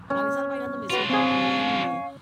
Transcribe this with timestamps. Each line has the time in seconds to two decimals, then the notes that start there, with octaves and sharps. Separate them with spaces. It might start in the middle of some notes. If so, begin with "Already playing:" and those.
0.10 C#4
0.90 D4 F4 F#4 B4
1.10 C4 G#4 F5 G#5 C#6